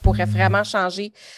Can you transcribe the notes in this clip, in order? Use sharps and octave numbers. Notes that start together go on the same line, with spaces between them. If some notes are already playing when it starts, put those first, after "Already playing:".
G#2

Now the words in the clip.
pourrait vraiment changer